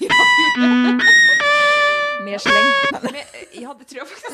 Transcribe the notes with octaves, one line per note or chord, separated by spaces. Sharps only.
B5
B3
A#6
D5
C#5